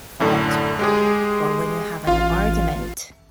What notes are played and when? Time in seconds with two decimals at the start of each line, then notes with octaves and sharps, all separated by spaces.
0.20 F#2 A2 D3
0.79 G#3 G4 G#4
2.07 A1 F4 F5